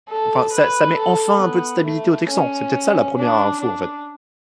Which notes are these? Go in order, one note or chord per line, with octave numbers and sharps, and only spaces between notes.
A4
B4
A4
B3
A3
C#4
D4
D4